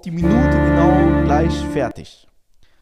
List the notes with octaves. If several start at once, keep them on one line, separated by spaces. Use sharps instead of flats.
D2 F3 D4 E4